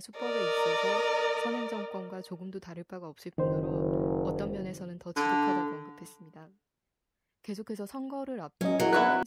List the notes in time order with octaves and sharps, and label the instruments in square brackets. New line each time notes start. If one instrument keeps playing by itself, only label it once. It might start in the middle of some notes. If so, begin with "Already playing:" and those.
[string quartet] A#4 D5 D#5
[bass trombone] F#1 [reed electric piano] D#3 C5
[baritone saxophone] D3
[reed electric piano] F#3 D#5 [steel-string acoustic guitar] C#4
[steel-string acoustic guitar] F#3 [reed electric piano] E4 G#4 A#4
[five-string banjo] E4 F#4 B4 [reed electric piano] F#6